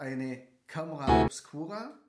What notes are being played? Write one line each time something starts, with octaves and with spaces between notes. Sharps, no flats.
D2 C3 E3 A3 F#4 G#5